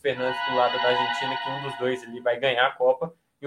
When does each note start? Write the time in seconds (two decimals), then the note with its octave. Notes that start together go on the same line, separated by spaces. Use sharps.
0.17 F5 G#5 A#5 B5 F#6 A#6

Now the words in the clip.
Fernandes do lado da Argentina, que um dos dois ele vai ganhar a Copa e